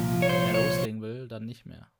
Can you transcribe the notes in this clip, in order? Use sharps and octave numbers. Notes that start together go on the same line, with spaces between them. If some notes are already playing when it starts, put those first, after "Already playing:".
Already playing: C2 A#2 F3
C#5
C5
C#5